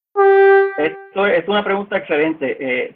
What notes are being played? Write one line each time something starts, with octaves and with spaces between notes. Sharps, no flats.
G4